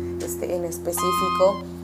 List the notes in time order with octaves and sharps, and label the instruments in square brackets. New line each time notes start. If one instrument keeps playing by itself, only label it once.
[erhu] C6 [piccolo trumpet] D#6